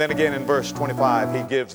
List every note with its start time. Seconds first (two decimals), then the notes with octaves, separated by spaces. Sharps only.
0.09 B1 D4
0.31 B1
0.53 B1
0.75 B2
0.97 B3 E4
1.06 D4
1.16 B2 E4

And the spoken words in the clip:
then again in verse 25, he gives